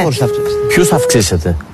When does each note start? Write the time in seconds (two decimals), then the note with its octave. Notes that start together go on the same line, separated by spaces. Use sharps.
0.16 G#4
0.96 B4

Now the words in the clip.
φόρους θα αυξήσετε; Ποιους θα αυξήσετε,